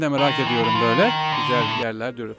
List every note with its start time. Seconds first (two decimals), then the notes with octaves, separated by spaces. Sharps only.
0.18 D#3
0.47 E3
0.64 E3
0.75 F3
1.04 D#3
1.32 D3
1.61 A2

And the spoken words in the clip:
de merak ediyorum böyle. Güzel yerler,